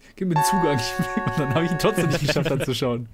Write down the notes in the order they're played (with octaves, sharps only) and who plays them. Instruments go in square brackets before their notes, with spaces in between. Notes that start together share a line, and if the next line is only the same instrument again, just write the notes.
[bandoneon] F#4 C#5 [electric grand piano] A5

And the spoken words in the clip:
gib mir den Zugang. Und dann habe ich ihn trotzdem nicht geschafft anzuschauen.